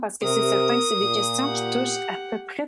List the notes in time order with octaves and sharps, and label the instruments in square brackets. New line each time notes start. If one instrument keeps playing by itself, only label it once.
[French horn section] C3 [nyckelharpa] A#4 [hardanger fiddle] D#6
[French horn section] A#2
[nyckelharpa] G4 F#5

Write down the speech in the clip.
parce que c'est certain que c'est des questions qui touchent à peu près